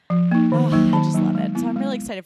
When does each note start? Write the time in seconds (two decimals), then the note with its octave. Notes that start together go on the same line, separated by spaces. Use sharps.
0.10 F3
0.31 A#3 D#4
0.52 D#3
0.72 F#3 A#3 D#4
0.93 D#3 A5
1.14 F#3 A#3 D#4
1.35 G#3
1.55 B3 E4
1.76 G#3